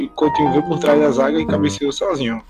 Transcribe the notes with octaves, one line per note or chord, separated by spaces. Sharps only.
A#5
A5
F3 G5
F3
A#3
A#3
A#3
G2